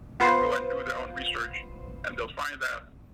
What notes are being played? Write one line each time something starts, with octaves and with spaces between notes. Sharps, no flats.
B3 F4 B4 C5